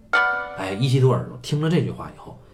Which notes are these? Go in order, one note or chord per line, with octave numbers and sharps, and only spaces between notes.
B3 D5 F#5 F6